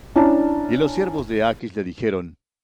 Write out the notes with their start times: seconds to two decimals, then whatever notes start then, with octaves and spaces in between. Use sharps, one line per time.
0.16 C#4 D4 E4 D5 A5 A#5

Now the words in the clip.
Y los siervos de Aquis le dijeron,